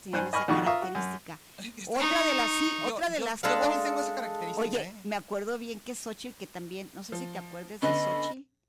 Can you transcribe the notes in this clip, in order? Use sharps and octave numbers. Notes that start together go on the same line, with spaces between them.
G2 C5 G#5 F#6
D#5 G#5 B5 C#6 D#6 F6
A#1 F2 D#3 F#4 C#6
F4 E5 F5 A#5 C#6 D#6
F#4
F#2
D#4 C#6
G#3 D4 A4 F5
F3
D3 B3 C#4 D#5 B5